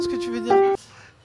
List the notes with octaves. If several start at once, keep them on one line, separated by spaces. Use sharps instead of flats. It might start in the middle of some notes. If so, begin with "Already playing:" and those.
Already playing: F4
G4